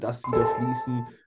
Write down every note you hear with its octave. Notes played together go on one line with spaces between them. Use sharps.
C6
A4
A5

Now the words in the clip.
das wieder schließen